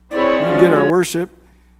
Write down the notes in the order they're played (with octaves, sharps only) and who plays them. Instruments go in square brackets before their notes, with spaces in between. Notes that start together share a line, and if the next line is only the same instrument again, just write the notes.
[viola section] C4 E4 G#4 C#5 [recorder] D5
[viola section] F3 G#3 C#4 F#4
[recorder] C#5